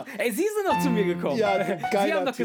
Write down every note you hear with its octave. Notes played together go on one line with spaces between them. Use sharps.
F2 F3 A5
F5
F#5